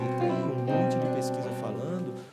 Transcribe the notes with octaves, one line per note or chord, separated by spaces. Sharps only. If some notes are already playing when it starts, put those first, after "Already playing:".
Already playing: B2 G3 C4
F4
E4
B2 G3 C4 D#4
D#4
D4
B2 G3 C4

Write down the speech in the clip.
E está aí um monte de pesquisa falando